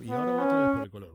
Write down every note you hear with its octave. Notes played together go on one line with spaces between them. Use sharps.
B3
C#4